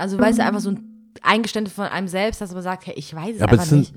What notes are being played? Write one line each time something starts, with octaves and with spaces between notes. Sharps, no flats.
A3 B3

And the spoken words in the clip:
Also, weißt du, einfach so ein Eingeständnis von einem selbst, dass man sagt, hey, ich weiß es Ja, aber das sind,